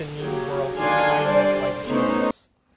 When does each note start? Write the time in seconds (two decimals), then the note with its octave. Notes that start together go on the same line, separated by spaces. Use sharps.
0.19 F#3 A#3 G4 G#4
0.77 D3 D#3 D4 F5 G#5 C6
1.22 G3 C5 D5
1.86 A3 B3 C#4 D#4 C5